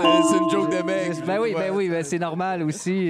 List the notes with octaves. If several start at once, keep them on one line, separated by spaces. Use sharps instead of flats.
D#4 E4 E5 C6 F7 F#7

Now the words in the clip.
c'est, c'est une joke de mec. Ben oui, ben oui, ben c'est normal aussi.